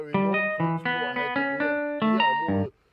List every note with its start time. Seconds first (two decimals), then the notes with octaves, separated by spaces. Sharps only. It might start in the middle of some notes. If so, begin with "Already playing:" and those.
0.14 G3
0.34 D#5
0.60 E3
0.85 B3
1.16 B3
1.36 C#4
1.60 D4
2.02 A3
2.20 A#5
2.48 G2